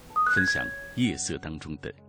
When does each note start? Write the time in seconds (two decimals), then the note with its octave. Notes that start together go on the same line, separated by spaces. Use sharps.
0.16 D#6
0.27 F#6
0.37 G#6
0.48 G#6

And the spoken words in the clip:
分享夜色当中的